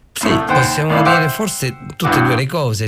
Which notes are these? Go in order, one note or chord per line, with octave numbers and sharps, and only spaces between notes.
C2 A2 A3
D#2 C5 F#5 G5
C2 A2 D5 F5 B5
C5 E5 F#5 G5 D6
C#2 G2 E3 F#4 D6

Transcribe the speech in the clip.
Sì, possiamo dire forse tutte e due le cose.